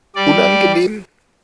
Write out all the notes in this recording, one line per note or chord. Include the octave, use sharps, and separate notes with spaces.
G3 D5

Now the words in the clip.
unangenehm,